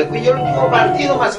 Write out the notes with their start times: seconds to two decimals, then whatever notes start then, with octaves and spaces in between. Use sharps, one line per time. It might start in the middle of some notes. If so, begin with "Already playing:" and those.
Already playing: D3 F4
0.10 D2
0.36 F1 F#5
0.45 F5
0.54 E5
0.62 D3 F4 F5
0.76 F#4 F#5
0.89 F1
1.15 A4